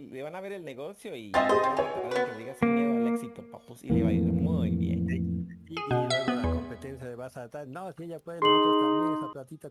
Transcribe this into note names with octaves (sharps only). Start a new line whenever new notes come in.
C4 F4 D#5 E5 G#5 A6
G4 G#4 C5 D#5
C4
E3 C#5 G#5
F#4
B3 B4
A#3
F2 A2 E3 A#3
G#4
B2
E5
B3
E2
D#4 G#4 C6 C7 F#7